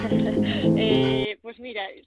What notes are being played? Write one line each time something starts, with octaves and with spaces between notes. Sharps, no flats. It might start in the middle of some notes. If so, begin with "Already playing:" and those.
Already playing: G#2
E3 A3 C4
G#2
E3 A3 C4
C3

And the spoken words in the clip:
eh, pues mira,